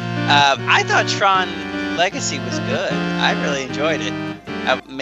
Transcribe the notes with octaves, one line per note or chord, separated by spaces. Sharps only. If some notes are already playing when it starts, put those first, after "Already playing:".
Already playing: A#2 F3
D4
A#2 F#3
D4
F#2 D3 G3
D4
F3
A2
D#4
A3
F2 D3 F3 G#3
G#3
G#2 D#3 G3
F#2 D3 G3 A3